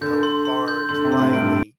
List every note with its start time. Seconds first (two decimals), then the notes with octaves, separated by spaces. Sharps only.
0.01 D3 G6
0.23 C6
0.45 C6
0.68 G6
0.89 D3 C6
1.04 C3
1.12 C6
1.19 A2
1.33 G2 D7